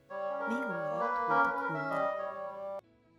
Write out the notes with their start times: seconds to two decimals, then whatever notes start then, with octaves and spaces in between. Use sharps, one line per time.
0.10 G3 C#5
0.30 C#4
0.40 A#4
0.50 G3
0.70 G3 C#5
0.90 A#3
1.00 B4
1.10 A#3
1.30 C#4 A#4
1.44 B4
1.50 C#4
1.56 B4
1.60 A#4
1.69 C#4 E5
1.90 G3 D#5
2.09 G3
2.19 C#5
2.29 G3
2.50 G3